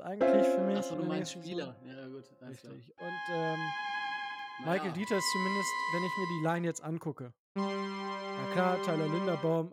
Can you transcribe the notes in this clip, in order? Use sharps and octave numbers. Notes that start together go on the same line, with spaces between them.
C4 C#4 F4 C5 E5
G#5 C6
B5 C6
G3 C6